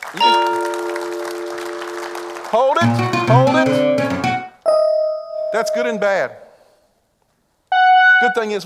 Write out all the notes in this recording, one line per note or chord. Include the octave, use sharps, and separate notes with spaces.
F4 A4 D5 A#5
A#2
F#4
F4
C3
C4
D3
C#4
F#2
F#4
D#5 E5
F#5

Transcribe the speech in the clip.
you can hold it, hold it. That's good and bad. Good thing is